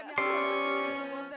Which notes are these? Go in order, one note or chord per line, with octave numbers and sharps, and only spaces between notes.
F3 B3 C#4 G4 D5 C6 C#6 E6